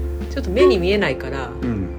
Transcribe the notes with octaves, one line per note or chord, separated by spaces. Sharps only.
F#4